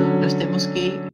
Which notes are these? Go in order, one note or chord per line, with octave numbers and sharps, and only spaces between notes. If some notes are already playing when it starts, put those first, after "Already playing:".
Already playing: D3 F#3 C#4